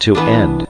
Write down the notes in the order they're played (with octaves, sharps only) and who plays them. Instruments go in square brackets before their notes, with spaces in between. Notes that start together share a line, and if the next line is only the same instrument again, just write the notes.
[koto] E3 B3 D4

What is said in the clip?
to end.